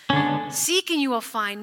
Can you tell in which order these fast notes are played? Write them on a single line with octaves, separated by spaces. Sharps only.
C#4 D3 D4 G#3 B3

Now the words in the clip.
Seek and you will find.